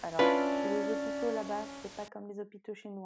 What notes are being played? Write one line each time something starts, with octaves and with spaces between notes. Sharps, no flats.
C#4 D4 E4 F4 B4 D5